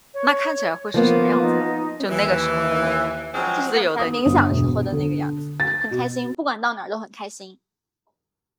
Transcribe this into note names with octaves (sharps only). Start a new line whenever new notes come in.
C#5
F3 A#3 B3 F4
D#4
D#2 E3
F3 F#3 G#3 C4 C#4
D#6
G1
E1
D3
A6
B2